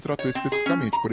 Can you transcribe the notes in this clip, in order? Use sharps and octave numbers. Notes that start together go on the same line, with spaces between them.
C#5
C4
G#4
C#4
A#5